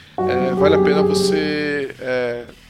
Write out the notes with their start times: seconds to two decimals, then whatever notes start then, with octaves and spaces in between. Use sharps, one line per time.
0.18 F#2 F#4
0.38 D3 F#3 B3 D4
0.57 F#2 G4
0.65 G#4
0.75 D3 F#3 B3 D4 G4
0.84 G#4
0.93 F#2 G4
1.02 G#4
1.11 C#3 F#3 A3 C4 G4